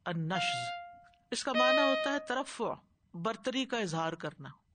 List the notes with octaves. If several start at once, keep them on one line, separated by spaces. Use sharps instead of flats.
F5
D#5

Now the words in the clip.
نشز اس کا مانا ہوتا ہے طرف برتری کا اظہار کرنا۔